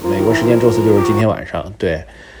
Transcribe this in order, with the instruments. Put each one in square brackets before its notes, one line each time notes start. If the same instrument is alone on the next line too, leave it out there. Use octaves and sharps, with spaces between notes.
[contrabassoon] F3 [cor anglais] A#4
[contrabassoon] D#3
E3
F3
[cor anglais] G4
F#4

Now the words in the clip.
美国时间周四就是今天晚上，对。